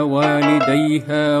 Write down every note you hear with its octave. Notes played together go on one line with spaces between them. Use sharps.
F4 F#4 G#4 D5
D#3 C#4 E4
E5 F5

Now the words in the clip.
والديها